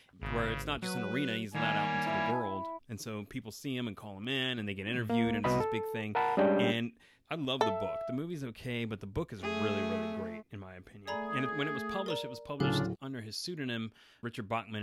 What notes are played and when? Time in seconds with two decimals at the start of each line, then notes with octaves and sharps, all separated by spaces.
0.22 G#1 C#3
0.82 F#3 B4
1.54 D#3 G3 A#3 C#5 G#5
2.06 E4
5.10 A#3
5.44 C2 B3 F#4 D#5 B5
5.60 A4
6.15 A#4 F#5 A5 B5
6.37 G3 G#3 C#4 D4 G4 G6
7.61 A4 E5
9.42 A3 G#4
11.07 A3 G#4 D5 A#5 B5
12.06 A#4 D5 A#5
12.60 D1 C#3 C#4 D4 F4 A4 F5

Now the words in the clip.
where it's not just an arena; he's let out into the world, and so people see him and call him in, and they get interviewed, and it's this big thing. And I love the book. The movie's okay, but the book is really, really great in my opinion. And it, when it was published, it was published under his pseudonym Richard Bachman.